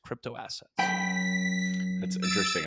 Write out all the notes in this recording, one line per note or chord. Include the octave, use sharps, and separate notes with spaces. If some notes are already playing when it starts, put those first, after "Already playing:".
F#2 G5 B5 B6
E6 A6 D7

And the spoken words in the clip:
crypto assets. That's interesting.